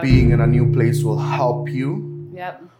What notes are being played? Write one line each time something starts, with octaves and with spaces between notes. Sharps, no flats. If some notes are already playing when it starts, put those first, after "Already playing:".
A#2 D3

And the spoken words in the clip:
being in a new place will help you yep.